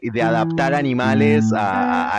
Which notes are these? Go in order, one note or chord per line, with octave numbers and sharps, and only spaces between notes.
E3
A2
B3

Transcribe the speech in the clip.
y de adaptar animales a, a-